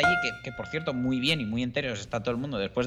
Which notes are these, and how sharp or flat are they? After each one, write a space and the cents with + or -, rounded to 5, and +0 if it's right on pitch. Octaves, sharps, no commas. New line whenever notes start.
F5 +15